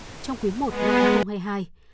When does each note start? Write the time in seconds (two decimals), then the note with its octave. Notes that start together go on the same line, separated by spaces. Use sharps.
0.69 G#3 B3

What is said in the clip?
trong quý 1 năm 2022.